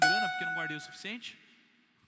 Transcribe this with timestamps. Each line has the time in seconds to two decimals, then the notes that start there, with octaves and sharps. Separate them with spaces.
0.02 F#5